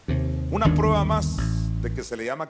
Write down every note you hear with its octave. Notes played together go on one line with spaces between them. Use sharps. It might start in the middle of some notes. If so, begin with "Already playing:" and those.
D#2 C3
G1 D#2 D#3 D4
A1